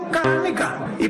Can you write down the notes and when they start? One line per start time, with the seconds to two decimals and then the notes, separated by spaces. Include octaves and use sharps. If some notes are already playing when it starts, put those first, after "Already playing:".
0.24 C3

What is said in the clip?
Καρανίκα. Η